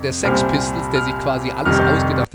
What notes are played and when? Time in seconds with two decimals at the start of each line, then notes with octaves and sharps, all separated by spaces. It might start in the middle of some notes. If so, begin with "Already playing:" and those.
Already playing: F2 C3
0.25 C2 A#2 G3 C4 F6
0.96 F6
1.65 F1 F2 D#3 G3 F6
1.75 G6
1.85 F6